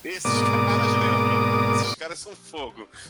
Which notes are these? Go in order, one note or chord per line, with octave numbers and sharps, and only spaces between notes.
G#2 B2 A#3 D5 D6 D#6